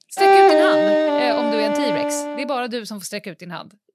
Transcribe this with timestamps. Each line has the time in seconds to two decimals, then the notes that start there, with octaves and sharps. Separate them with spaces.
0.18 G4
0.48 D#4
1.09 D4